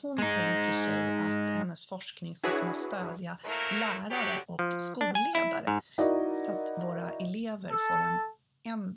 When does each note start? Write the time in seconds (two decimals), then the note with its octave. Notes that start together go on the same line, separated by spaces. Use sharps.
0.18 G#3 D#4
2.43 D4 E4 F#4 G#4 B4 C#5
3.45 F2 F#3 A3 A#3 E4 A#4
4.10 D2 D3 F#3 F#4 G4
4.59 F3
5.01 D4
5.15 G#5
5.35 E4
5.67 G#2
5.98 D#4 E4 F#4 A#4 D5 D#5
7.70 A4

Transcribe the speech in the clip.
hon tänker sig att hennes forskning ska kunna stödja lärare och skolledare så att våra elever får en än